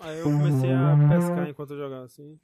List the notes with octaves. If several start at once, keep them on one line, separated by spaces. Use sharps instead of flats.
D3
C3
D3
F3